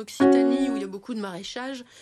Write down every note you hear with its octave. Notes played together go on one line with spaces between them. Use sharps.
C#4 F#4